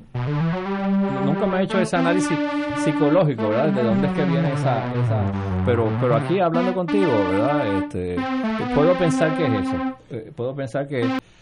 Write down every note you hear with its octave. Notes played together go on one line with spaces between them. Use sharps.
B2
D3
E3
F#3
G3
A3
C4
D4
A3
A3
G3
A3
G3
F#3
F#3
E3
D3
C3
B2
B2
A2
G2
G2
F#2
G2
A2
B2
D3
C3
B3
D4
C4
A3
B3
C4
C4